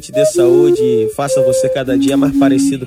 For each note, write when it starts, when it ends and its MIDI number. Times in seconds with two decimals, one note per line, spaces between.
0.14 0.28 75
0.35 0.74 65
0.77 1.08 69
1.28 1.73 72
1.86 2.08 61
2.10 2.31 61
2.32 2.69 61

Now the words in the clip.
te dê saúde e faça você cada dia mais parecido